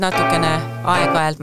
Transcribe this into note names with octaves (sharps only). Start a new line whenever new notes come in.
A#2 A3 C#4 G4
A#2
C#3 F3 C#4 G4 D5
D3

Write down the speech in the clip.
natukene aeg-ajalt